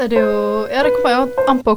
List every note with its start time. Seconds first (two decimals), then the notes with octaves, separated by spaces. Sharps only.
0.16 C5
0.83 B4
1.38 C5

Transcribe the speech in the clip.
er det jo Ja, det kommer jo an på